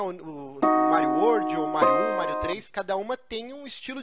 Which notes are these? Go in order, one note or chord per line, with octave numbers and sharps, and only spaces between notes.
D#4 F#4
C5 D#5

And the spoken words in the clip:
O, o- o Mario World, ou Mario 1, Mario 3, cada uma tem um estilo